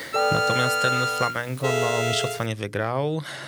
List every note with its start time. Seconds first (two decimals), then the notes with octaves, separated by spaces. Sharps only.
0.14 B3 A4 D5 G5 F6
1.64 G#4 A4 E5 F5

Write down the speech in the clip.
Natomiast trener Flamengo, no mistrzostwa nie wygrał,